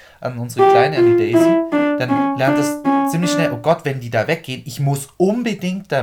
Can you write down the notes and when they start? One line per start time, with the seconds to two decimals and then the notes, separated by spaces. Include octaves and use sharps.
0.59 G4
0.97 F4
1.34 E4
1.72 D4
2.09 C#4
2.47 D4
2.85 C#4
3.23 D4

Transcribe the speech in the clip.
an unsere Kleine, an die Daisy. Dann lernt es ziemlich schnell, oh Gott, wenn die da weggehen, ich muss unbedingt da